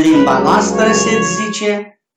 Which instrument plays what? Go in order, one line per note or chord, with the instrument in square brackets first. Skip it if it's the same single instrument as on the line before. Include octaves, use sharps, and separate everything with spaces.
[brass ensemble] C#2 C#3 F#3 B4
C#5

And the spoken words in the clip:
limba noastră se zice